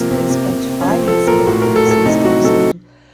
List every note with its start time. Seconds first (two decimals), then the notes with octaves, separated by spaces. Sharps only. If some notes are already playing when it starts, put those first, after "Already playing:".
Already playing: C3 F3 A#3
0.11 C3
0.30 C3
0.49 C3
0.69 C3
0.81 C#4
0.88 F3 C4
1.07 F3 A4
1.27 A#2 A#4
1.47 A2 F#4
1.62 A2 A#4
1.76 A4
1.86 A2 A4
2.06 C3 D#4
2.25 F#3 F#4
2.44 C3 A4